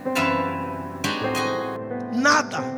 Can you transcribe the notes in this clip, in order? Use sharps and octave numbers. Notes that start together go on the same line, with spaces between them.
F#2 E3 B4 E5 F5 A5
F#3 G#3 D4 D#4 F#4 G4
F#4 G#4 D#5